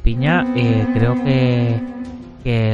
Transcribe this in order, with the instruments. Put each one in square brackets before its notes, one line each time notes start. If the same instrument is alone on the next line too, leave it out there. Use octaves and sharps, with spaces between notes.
[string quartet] B3 C4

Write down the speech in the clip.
Piña, eh, creo que, que